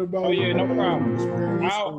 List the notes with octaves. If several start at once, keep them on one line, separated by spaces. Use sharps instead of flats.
F3
A#2
C4
C4
C4
A#2
F3
A#2
G3